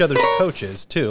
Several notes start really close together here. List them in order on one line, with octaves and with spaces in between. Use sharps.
B4 A#4 C#5